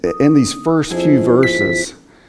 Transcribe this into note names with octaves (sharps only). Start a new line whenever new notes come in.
D#6
F2 E4 F4 G#4 C5
B6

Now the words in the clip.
in these first few verses,